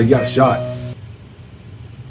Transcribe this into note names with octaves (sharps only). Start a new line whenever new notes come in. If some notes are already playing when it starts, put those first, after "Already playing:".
Already playing: B2 F#3
D#5
D#5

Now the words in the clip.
He got shot